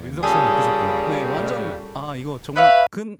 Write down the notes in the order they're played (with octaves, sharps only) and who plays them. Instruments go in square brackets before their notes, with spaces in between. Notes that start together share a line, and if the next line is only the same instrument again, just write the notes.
[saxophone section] A#2 C#3 G3 [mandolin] G#4 A4
[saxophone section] B4 [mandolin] C#5 E5 F5